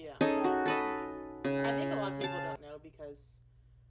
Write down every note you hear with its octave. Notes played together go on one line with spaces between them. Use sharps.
C#4 D#4 G#4 A4
F#4
A4 B4 D#5
C#3
F5 A5